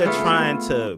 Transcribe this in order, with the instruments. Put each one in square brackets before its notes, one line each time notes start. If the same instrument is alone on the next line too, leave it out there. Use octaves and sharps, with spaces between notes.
[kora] A3 B3 F4 G#4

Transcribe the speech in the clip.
are 100%. trying to